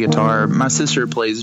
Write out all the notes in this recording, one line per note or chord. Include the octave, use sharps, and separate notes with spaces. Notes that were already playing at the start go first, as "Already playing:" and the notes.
D#3 A#3